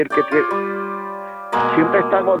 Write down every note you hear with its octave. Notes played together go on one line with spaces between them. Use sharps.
C#5 D5 G5
F4
G3
B2 G#3 A#3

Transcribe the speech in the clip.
el que tiene... Siempre estamos